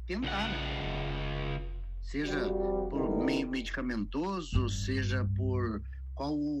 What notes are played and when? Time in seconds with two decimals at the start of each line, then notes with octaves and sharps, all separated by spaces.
0.23 C#2 F#5
2.24 F2 G3 F#4
2.92 D3 D#3 G3 B3 E4 A4
4.52 A1 G2